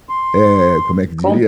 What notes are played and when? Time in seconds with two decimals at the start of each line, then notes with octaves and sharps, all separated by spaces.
0.09 C6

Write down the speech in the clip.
É, como é que diria?